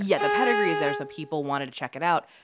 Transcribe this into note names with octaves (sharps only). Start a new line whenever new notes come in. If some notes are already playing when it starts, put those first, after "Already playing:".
G#4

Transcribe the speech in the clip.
yeah, the pedigree is there, so people wanted to check it out.